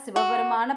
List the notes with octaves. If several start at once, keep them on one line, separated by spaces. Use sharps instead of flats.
F#4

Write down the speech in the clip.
சிவபெருமான